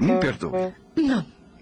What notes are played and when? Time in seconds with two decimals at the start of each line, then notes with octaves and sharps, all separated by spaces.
0.09 F#3
0.53 F#3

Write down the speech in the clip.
Me perdoe. Não.